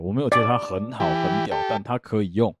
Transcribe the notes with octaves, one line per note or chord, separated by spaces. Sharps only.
D5
E3 G4
G4 A4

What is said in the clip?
我没有觉得它很好很屌，但它可以用。